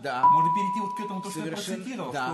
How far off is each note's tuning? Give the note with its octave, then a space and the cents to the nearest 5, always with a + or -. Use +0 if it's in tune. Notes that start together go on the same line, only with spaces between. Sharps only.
B5 -5